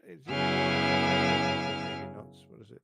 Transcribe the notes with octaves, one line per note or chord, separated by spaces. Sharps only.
F#2 C#3 B3 E4 G#5 F6